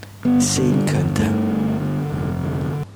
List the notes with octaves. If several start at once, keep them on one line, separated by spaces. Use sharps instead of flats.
G1 B3
D3
G3
G1
G2 A3
G1
D3
F1
D3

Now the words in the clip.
sehen könnte.